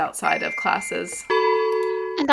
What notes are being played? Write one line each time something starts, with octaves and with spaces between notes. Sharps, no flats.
C7 D7
F#4 A4 B5